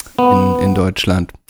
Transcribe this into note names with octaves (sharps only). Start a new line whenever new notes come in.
B3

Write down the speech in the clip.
in, in Deutschland.